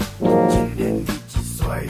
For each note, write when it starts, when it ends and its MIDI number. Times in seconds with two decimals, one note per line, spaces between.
0.21 0.61 46
0.21 0.61 51
0.21 0.61 53
0.21 0.61 54
0.21 0.61 56
0.21 0.61 58
0.77 0.96 33